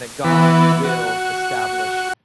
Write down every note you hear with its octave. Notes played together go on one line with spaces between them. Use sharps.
E3 B3
F#4